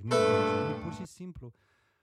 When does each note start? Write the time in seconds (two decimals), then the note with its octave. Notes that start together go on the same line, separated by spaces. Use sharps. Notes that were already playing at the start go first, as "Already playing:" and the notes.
0.11 G2 A#2 A3 A4 B4 E5